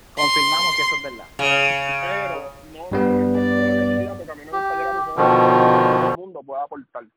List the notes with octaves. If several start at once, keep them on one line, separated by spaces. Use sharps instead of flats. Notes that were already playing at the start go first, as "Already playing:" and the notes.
C6
C#3
G2 G3 B3
D5
G4
B2 D3 D#3 F3